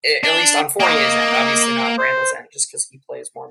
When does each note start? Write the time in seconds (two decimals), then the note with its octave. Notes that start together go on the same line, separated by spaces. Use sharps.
0.23 D4
0.80 A#3 D#5
1.98 C5